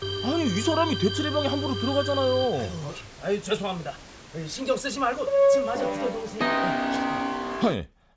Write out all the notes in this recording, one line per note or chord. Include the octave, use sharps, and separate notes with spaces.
G2 G4
C#5
G2
B3 C#4 D#4 E4 G4 D#5